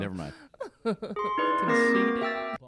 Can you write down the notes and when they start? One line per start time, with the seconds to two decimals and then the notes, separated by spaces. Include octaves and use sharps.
1.16 G#4 C6
1.38 D#4 E4 B4 D5
1.67 A#3 C4 A#4 D6 A#6 C7
1.94 F#4 D6
2.21 E5 G5 E6 A6